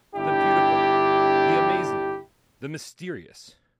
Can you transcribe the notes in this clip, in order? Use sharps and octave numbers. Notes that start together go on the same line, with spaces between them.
G1 D4 E4 G4